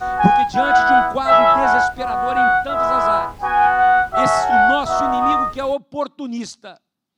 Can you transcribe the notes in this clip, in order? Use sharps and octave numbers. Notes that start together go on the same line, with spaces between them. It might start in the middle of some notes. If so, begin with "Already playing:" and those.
Already playing: B3 F#4
G#5
B3 E4 F#5
A3 C#4 E4 E5
F#5
B3 F#4
F#5
G#3 B3 E4 E5
B3 F#4 G#5
F#5
A3 C#4 F#4 E5
F#5
B3 D#4 F#4 E5
D#5